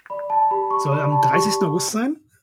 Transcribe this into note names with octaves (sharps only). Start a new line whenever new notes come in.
D5 B5
A5
G4 B5
C#6
D5 B5
A5
G4 C#6